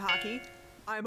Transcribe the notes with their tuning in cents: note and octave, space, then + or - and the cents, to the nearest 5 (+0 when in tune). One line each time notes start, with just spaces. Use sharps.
F4 +0 C#5 +0 F#5 +0